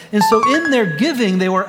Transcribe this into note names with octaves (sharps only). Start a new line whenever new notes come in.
A5
D6
C#6
G#6
G#6